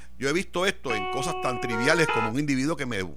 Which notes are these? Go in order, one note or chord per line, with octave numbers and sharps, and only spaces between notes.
F#4
A#4
G#4 A4 B4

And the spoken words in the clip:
yo he visto esto en cosas tan triviales como un individuo que me,